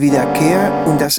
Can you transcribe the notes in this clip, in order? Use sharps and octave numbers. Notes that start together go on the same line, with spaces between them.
D3 G3 A#3 B3 C#4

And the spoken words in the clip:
Wiederkehr und das